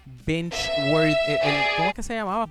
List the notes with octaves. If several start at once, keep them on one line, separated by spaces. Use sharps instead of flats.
E5
G#4 D5